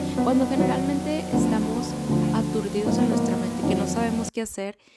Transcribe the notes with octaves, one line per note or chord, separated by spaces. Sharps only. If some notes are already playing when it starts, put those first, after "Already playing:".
Already playing: F2 D#3 F#3 D4
B3
F2 D#3 F#3
D2 D3 F3 B3
D2 D3 F3
G#2 F3 A#3
B3
A#3
F2 D#3 F#3